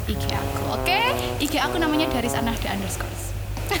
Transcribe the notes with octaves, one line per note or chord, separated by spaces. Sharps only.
C#3
C3
B2
B2
C3
C#3